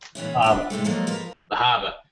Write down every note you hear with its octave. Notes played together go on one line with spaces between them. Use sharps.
A#2 E3 C#4 E4
D4 F4 B4
G#2 C3 G#3 A3
F3 F#3 G#3 A#3 A4
F3 A#4 B4